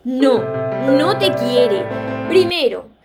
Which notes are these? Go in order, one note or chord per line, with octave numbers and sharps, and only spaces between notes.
C4 A4
C3
C3
G3
C4 C5
C3
C3 D5
G3
A3 D5
A2
C4
C4
A2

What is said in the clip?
No, no te quiere. Primero,